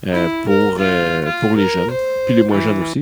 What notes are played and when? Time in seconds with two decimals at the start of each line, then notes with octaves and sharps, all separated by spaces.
0.12 E4
0.49 A#4
0.79 F4
1.26 F4
1.58 A#4
1.91 C5
2.52 E3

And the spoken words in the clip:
pour, euh, pour les jeunes. Puis les moins jeunes aussi.